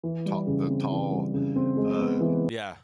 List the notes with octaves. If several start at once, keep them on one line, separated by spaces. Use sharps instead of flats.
E3
G3
C#3
C4
E3
G3
C#3
C4
G#3
B3
E3